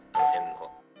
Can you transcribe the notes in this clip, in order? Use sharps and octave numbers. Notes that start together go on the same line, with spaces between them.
F#5 A5